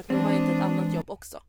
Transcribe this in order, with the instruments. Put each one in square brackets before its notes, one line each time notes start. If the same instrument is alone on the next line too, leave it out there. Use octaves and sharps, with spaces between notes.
[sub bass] E3 [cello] G#3 D4 [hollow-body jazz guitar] C4